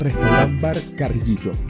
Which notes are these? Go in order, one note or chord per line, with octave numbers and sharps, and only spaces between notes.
A2 E3 B3 E4 G4 B4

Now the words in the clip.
Restaurant Bar Carrillito,